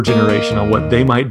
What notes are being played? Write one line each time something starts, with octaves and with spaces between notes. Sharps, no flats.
A#3 D#5
A#3
D#2
D#2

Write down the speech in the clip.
generation on what they might